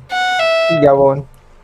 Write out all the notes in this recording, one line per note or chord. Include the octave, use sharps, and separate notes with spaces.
F#5
E5